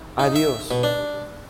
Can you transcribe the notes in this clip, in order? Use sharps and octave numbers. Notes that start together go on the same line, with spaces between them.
D#4
E5
B2
D4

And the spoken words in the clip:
a Dios?